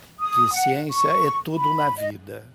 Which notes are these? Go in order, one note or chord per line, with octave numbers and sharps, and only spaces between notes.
D#6
F#5
C#6
B5
D#5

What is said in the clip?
que ciência é tudo na vida.